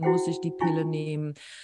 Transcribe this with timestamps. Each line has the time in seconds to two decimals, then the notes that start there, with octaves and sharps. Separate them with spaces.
0.03 E4 F#4 G#4 C5 F#5 G5
0.61 C#4 D4 E4 F4 G#5 C#6